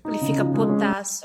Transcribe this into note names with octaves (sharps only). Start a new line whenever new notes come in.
D#4
C#3
F3
G#3
C#4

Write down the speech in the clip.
Ele fica potaço.